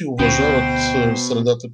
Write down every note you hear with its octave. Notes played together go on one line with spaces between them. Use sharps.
D2 B2 C#4 C5 G5